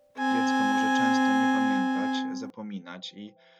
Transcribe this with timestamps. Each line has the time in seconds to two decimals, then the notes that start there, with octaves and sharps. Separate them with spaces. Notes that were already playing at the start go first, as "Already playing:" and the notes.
0.17 C4 G#5